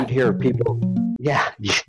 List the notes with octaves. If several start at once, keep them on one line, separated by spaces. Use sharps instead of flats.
C3
F#3
C3
A#2
A#2
F#3
A#3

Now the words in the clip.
You'd hear people yeah,